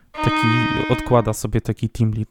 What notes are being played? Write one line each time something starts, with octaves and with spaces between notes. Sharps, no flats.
D#4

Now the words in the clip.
Taki odkłada sobie taki team lead.